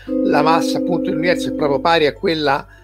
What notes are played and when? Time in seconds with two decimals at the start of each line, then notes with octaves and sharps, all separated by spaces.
0.07 C4 D#4 B4 C5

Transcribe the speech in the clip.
la massa appunto dell'universo è proprio pari a quella